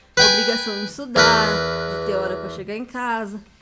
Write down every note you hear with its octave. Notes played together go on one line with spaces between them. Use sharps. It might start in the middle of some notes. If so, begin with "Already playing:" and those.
B4 G5 G#5
E2 A#4 B4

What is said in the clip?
obrigação de estudar, de ter hora para chegar em casa,